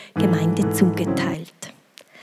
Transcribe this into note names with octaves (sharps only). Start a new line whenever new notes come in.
G#2 E3 A3
G#2 E3 A3
C#3 F#3 C4 E4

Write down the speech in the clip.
Gemeinde zugeteilt.